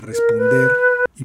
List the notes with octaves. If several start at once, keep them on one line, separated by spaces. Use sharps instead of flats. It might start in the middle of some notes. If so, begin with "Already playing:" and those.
A#4
B4